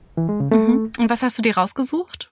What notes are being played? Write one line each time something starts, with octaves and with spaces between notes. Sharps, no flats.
E3
G#3
C#3
A3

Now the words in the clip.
Mhm. Und was hast du dir rausgesucht?